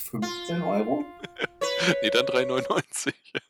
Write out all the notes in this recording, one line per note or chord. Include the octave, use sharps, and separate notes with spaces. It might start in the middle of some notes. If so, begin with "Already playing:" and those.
F4
B4 C#5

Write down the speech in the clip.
15 Euro? Nee, dann 3,99.